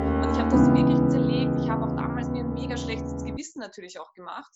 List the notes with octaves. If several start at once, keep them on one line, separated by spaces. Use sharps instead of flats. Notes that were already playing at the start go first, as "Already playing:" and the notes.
Already playing: D#2 A3 C#4
C#2 C#3 E3 B3